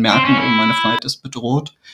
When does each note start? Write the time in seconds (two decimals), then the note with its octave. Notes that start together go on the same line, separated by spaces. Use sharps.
0.12 C4
0.25 C#4
0.38 E4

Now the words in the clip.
merken, oh, meine Freiheit ist bedroht,